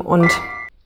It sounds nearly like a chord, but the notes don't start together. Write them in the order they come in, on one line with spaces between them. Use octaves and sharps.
D6 B6 C7